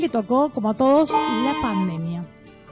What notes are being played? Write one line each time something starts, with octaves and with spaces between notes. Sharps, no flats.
D#4 A4 A5 C6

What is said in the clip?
le tocó, como a todos, la pandemia.